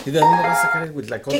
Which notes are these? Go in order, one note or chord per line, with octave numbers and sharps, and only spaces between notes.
A#5
G#5
F5